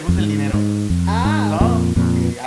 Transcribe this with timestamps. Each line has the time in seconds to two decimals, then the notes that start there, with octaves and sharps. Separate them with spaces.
0.09 F2
0.18 G#2
0.53 G#2
0.90 F2
1.25 G#2
1.61 F2 A#2
1.96 F2 A#2